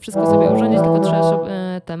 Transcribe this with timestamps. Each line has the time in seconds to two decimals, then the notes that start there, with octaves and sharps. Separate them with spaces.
0.13 E3 G3
0.27 G#2 G#3
0.42 A2 G3
0.71 E3 G3
0.99 E3 G3